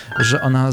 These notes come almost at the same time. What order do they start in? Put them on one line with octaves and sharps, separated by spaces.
G6 F6 G#6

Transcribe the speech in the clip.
że ona